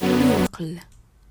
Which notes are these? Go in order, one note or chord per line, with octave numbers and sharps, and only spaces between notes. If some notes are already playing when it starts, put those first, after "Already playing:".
Already playing: F#2 D3 F#3 B3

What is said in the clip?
hurle.